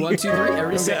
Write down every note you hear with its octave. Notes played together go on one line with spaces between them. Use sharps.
E5
F#2 C#5 D#5
D3